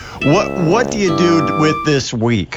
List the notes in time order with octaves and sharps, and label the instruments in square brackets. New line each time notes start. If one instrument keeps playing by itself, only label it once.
[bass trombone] C#2 [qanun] E5
[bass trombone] G2 [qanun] E4 [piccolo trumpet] D6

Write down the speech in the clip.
what what do you do with this week?